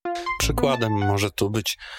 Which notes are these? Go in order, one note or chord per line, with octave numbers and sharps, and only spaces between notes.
F4
C6
A1
B3
A5
F#5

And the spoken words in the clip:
Przykładem może tu być